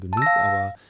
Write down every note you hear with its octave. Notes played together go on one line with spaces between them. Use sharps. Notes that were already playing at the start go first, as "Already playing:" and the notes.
F5 A5 E6 A#6